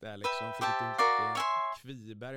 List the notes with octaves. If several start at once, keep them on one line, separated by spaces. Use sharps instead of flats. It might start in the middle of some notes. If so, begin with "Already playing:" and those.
B4 E5 G5 B5
G4 C5 E5 A5
F#4 A#4 D5 F5
C#5 E5 G#5 C6